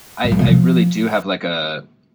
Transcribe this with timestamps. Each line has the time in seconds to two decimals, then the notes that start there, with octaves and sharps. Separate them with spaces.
0.24 A2
0.32 F#3
0.39 B2
0.47 F3